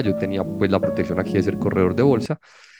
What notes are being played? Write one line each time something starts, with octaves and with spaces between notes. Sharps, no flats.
A1 D5
G2 E3
A1 C#5
G#2 F3
F#1
B2 G#3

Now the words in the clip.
Yo tenía pues la protección aquí de ser corredor de bolsa.